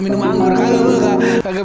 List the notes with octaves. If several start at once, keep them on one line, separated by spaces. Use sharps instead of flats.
C3 D#5
F#3
C3 F#5
A#3
C3 F5
F#3
C3 D#5
A#3